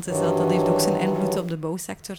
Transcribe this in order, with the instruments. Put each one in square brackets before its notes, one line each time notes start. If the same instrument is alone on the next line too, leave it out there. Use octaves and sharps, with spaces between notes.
[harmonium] G2 D#3 E3 F#3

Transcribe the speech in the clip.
Dus dat, dat heeft ook zijn invloed op de bouwsector.